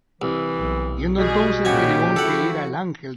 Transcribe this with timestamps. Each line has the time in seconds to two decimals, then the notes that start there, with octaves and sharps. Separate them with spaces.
0.22 C2 E3
0.56 B1
1.18 B2 G3 G#4
1.65 A#2 C#3 F#4 G4 G#5
2.16 F3 E4 F#4 A4 F#5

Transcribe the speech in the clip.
Viendo entonces Gedeón que era el ángel